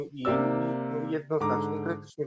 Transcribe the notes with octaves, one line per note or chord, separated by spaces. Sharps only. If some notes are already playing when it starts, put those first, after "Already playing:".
C3 A#3 G4 D5 E6
G#2 D3 A#5 D6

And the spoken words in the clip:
i jednoznacznie krytycznie